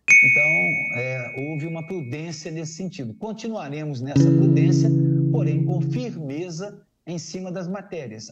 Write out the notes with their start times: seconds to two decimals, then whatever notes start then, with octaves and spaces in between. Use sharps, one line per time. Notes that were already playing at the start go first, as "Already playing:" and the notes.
0.08 C#7 D#7
4.16 C#3 E3